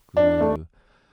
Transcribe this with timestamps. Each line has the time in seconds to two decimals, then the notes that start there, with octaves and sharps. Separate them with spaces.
0.17 D4
0.41 A3